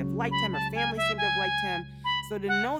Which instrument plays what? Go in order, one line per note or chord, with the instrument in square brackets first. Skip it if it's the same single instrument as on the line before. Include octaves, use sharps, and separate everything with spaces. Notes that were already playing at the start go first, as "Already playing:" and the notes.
Already playing: [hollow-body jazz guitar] C#2 C#3 F#3
[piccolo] B5
A5
G#5
E5
G#5
B5
F#5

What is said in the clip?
have liked him. Her family seemed to have liked him. So to know